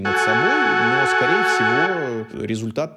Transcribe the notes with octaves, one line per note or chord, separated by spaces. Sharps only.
F#4 A4 F#5 G#5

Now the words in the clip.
над собой, но, скорее всего, результат